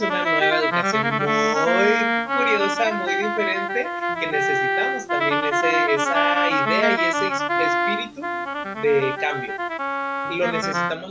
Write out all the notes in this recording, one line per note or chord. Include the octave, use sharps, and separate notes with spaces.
E4
D4
E4
G4
F4
E4
F3
G3
A3
A#3
A3
G3
A3
C#4
A#3
C#4
D4
D4
E4
F4
G4
F4
E4
F4
G4
F4
F4
E4
G4
F4
E4
D4
D4
F4
F4
F4
E4
D4
C#4
D4
D4
C#4
A3
A#3
E4
D4
C#4
D4
F4
F4
C#4
D4
G3
A3
A#3
D4
G4
G4
F4
E4
C#4
A#3
A3
G3
F3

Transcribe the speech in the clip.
una nueva educación muy curiosa, muy diferente, que necesitamos también ese, esa idea y ese espíritu de cambio. Lo necesitamos